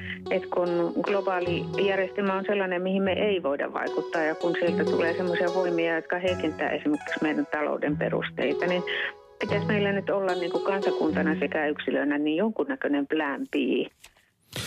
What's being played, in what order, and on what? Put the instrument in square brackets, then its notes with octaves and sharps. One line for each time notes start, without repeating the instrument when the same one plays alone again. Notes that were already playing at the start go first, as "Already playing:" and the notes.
Already playing: [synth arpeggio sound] F#2 F#3
F#4
G#4
F#4 B4
F#4
F#2 E3 G#4
F#4 B4
F#4
F#2 F#3
F#4 B4
C#5 F#5
F#4
G#2 F#3 G#4
F#4 B4
G#4
G#4
G#4 C#5
F#2 F#3 E5 G#5
G#5
F#5
B4 E5
E2 E3
F#4
G#4
B4
G#4 C#5
B4
G#2 E3 G#4
F#4
G#4
F#4 B4
F#2 F#3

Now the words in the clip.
että kun globaali järjestelmä on sellainen, mihin me ei voida vaikuttaa ja kun sieltä tulee sellaisia voimia, jotka heikentää esimerkiksi meidän talouden perusteita, niin pitäisi meillä nyt olla niin kuin kansakuntana sekä yksilönä niin jonkunnäköinen plan B